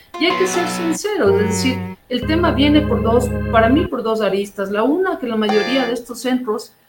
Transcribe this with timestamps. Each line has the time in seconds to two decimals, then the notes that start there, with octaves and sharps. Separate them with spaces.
0.14 F4
0.30 F#3 B3 C6
0.53 A4 A5
1.26 G2 F#3 G4 A#4
2.22 D2 G#2 G#3 C5
5.49 F3 D#4 G#4 D5 G5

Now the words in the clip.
y hay que ser sinceros, es decir, el tema viene por dos, para mí por dos aristas. La una, que la mayoría de estos centros